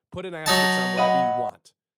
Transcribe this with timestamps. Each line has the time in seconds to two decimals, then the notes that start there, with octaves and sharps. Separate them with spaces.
0.46 F#3 D#4 A5
0.97 D#5 F#5 B5